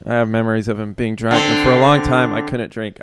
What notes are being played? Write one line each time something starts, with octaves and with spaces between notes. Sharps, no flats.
D3 C4